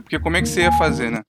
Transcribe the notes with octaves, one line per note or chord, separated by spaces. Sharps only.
D#2
D#3 A#3
D#2 G#5
D#3 A#3